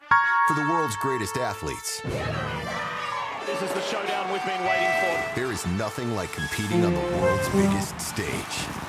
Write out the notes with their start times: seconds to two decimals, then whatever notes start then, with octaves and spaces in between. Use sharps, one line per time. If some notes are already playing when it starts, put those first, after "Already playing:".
0.11 A#5 C#6 F6 G#6
3.46 C#5
4.05 F#5
4.66 E5
6.36 G#6
6.71 F3
7.21 C5
7.52 G3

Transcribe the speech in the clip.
For the world's greatest athletes, This is the showdown we've been waiting for. there is nothing like competing on the world's biggest stage.